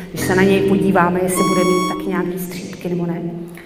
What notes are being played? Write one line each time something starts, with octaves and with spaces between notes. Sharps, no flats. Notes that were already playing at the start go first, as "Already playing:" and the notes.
F1 D#4 A#6
G3 D#4 E4 C#6